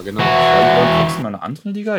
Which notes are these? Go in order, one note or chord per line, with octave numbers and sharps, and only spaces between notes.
E3 F#4